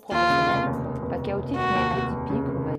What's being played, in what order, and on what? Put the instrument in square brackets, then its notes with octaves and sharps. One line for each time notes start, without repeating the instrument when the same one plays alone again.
[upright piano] D#2 [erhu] F4
[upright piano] C#3
F1
D#2
D#2
F1
F1
F1
[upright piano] D#2 [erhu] F#4
[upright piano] D#2
F1
F1
C#3
F1